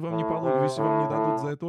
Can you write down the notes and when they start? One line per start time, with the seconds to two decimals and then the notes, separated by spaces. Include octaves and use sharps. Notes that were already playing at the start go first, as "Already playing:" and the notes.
0.10 A2
0.43 C3
0.77 A2
1.10 A2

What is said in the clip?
вам не получится, если вам не дадут за это